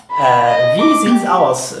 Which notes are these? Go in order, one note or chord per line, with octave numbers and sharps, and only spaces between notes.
B5
D#5
D6
G4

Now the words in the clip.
Äh, wie sieht's aus?